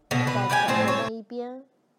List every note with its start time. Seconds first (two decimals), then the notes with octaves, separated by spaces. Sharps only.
0.11 B2 D3
0.27 B4
0.50 G4 D5 F#5 G#5
0.68 A2 C4 C5 A5
0.88 C#5